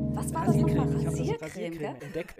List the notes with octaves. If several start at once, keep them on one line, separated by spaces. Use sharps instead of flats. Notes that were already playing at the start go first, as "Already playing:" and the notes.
Already playing: D#2 C#3 G#3 D#4
D#2 C#3 G#3 D#4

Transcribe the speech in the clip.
Was war Rasiercreme. das Ich habe das Rasiercreme entdeckt.